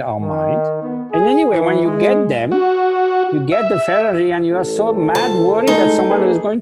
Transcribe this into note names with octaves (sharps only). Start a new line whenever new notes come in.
D#3
B3
G#4
E3
G#3
F#4
E5
A1 A4
C#3 F4 C5 A5
G#3 A3 D#4 G#4
A#3 G#4 B4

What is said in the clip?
our mind. And anyway, when you get them, you get the Ferrari and you are so mad worried that someone is going